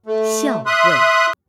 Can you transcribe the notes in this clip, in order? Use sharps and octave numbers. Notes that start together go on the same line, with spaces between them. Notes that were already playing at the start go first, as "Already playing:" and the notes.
A3
E5 C6 D#6 F#6